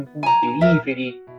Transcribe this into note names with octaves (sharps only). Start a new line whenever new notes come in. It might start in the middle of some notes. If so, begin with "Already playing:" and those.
G#5 A#5
A#4 E5